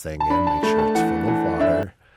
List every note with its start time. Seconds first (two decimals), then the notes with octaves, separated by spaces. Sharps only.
0.20 A5
0.30 D4 B5
0.47 A5
0.63 A3 B5
0.78 A5
0.95 E3 F#5
1.28 E3
1.60 D4 E5